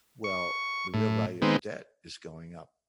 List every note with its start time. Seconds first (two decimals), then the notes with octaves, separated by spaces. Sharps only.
0.24 C#6
0.94 A2
1.42 D#3 G#3 B3 C4